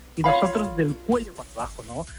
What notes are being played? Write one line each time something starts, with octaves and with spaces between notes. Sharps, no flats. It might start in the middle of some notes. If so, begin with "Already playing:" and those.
F4 C#5 F5 B5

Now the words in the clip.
Y nosotros del cuello para abajo, ¿no?